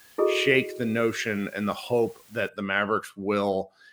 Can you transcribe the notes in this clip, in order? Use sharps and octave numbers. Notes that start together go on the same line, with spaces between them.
E4 F#4 G#4 A4 D#5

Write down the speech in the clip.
shake the notion and the hope that the Mavericks will